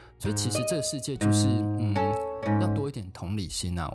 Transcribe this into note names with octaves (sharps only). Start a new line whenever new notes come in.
G#2
D#5
G#2
C#4 A4
G#2 C#4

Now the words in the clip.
所以其实这个世界就是嗯。要多一点同理心啊！